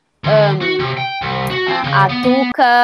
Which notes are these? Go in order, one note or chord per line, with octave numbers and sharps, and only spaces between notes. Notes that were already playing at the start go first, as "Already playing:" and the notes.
D3
F#4
C3
G5
C2
F#4
C4
C#3
B3
B3